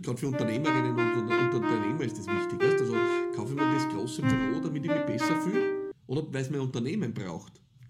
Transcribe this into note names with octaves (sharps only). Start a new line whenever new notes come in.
D4
D#4
F4
F4
D#4
F4
G4
F4
D#4
C4
D4
D#4
G4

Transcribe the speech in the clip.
Gerade für Unternehmerinnen und Unternehmer ist das wichtig. Weißt du, also kaufe ich mir das große Büro, damit ich mich besser fühle, oder weil es mein Unternehmen braucht.